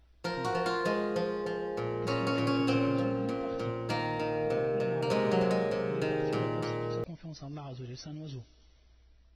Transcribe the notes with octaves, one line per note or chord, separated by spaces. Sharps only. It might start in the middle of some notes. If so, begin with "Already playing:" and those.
F3 A#4
F#4
F3
F4
F3 G#3
F3
F3
A#2
A#2 C#4
C#4
A#2
C#4
A#2 C4
F3
A#2
A#2
D#3 A#3
D#3
C3
C3
A#3
C3 G#3
F#3
C3
G#3
C3
D#3
A#2
A#2